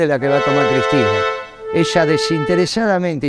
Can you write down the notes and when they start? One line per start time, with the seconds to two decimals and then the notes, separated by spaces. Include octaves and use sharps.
0.20 A4 C5 E5 F#5
1.57 A4